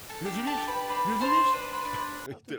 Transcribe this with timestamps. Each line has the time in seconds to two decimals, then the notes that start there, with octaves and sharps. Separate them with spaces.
0.09 A4 A5
0.25 D4 G4 G5
0.47 A4 A5
0.57 G4
0.67 B4 B5
0.89 D4 B4 B5
1.21 D4 C5 C6
1.53 D4 B4 B5
1.74 B4 B5
1.85 D4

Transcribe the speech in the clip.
Rozumiesz? Rozumiesz? I tyle.